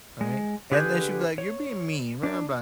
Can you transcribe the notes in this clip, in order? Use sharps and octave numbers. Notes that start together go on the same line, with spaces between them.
G#3
D3 G4 G#4 B4 G6
C#5
D4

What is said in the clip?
all right? And then she'd be like, you're being mean, blah. blah.